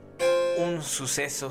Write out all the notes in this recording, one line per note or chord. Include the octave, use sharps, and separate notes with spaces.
F4 C5 G5 G#5